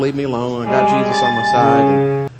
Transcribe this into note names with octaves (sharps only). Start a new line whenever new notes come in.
G3 G#3 G#5
A6
C#3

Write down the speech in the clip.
leave me alone. I got Jesus on my side and,